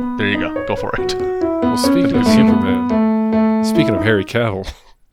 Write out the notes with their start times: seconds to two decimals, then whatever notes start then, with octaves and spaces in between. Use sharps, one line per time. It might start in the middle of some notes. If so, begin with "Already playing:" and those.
Already playing: B3
0.34 D#4
0.56 C#5
0.77 B4
0.98 F#4
1.20 F#4
1.41 E4
1.62 B3
1.84 C#4
2.14 B3
2.26 A3
2.48 B3
2.68 B3
2.90 A3
3.32 A3
3.75 E4
3.97 D#4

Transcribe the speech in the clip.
there you go, go for it. well, speaking of be him. Superman, speaking of Harry Cavill,